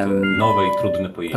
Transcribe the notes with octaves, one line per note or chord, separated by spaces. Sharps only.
B4
F6 C7
D5 B5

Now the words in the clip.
nowe i trudne pojęcie.